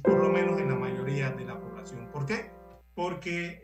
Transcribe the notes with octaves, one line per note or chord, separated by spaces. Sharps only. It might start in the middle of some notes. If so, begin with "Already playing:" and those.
F3 G3 G4 B4 C5